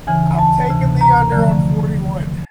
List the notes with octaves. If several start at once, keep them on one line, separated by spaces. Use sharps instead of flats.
D2 C#3 E3 G#5
A5
D2 C3 E3
A#5
D3 F3 A3